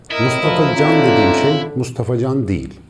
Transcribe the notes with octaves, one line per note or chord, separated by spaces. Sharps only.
F2 A2 E4 A#4 D#5
D2 F3 A#4 B4
D3 C4 C#4 D#4 F4 E5 A#5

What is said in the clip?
Mustafa Can dediğim şey Mustafa Can değil.